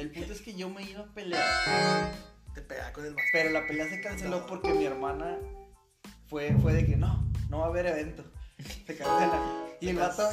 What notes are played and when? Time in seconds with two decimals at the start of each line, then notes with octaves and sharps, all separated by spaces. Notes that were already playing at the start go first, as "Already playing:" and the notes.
1.33 F4 C5 E5 F#5
1.66 D#3 F#3 G#4 D#5
3.18 B6 C#7
4.64 G4
6.49 G#1 D2 C3 G#3
9.04 C#4 D#4 E4 G#4 B4 C#5